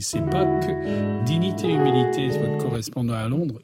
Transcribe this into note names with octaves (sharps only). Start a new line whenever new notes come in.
E2 D3 G#3 E4
F#4
E4
G#2 G#3 D4
B2 A3 E4
G#4
F#4
G#4
D3 G#3 D4 A4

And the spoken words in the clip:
C'est pas mm-hmm. que dignité, humilité, votre correspondant à Londres.